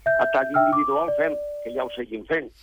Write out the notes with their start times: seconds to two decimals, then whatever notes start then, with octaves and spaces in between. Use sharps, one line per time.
0.06 E5 G6
0.54 E5 G5 E6 F6
0.73 D6
1.08 D5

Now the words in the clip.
a tall individual fem, que ja ho seguim fent.